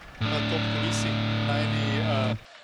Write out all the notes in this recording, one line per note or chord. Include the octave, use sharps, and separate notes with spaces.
A2 D4